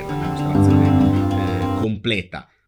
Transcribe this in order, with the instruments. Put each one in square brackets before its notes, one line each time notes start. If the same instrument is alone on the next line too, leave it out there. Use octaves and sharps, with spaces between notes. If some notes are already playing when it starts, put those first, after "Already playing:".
Already playing: [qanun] G3
D3
C4
D3
[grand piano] G2 [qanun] G3
[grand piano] F2 [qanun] D3
[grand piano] F2 [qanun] C4
[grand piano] G2 [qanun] C4
[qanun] F4
C4
A#4
C4